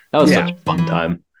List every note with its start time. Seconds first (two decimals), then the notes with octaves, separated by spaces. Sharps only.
0.20 F3
0.27 F#3
0.35 F3
0.66 D#3
0.78 E3